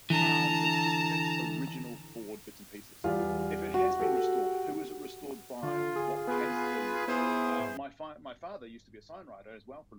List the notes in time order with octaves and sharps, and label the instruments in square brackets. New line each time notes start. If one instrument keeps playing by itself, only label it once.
[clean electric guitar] D3 E3 [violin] A5 A#5
[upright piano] E2 G3 F4
[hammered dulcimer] F#4
[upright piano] G4 A4
[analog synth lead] D3 [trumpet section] F4
[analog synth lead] G#4
[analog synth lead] B3 [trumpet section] F4 G#4 B4
[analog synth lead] B3 [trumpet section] E4 G#4 C5